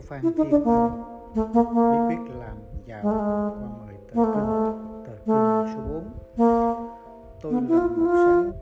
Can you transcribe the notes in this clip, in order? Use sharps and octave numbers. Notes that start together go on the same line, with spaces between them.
E4
D#4
D4
A#3
A3
A#3
A#3
G#3
A3
G#3
A#3
A3
G#3
A3
A3
A#3
B3
E4
F4
E4
F4